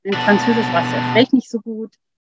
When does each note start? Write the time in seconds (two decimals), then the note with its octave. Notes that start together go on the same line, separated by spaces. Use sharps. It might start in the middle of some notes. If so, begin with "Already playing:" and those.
0.13 B2 D4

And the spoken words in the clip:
In Französisch war es erst recht nicht so gut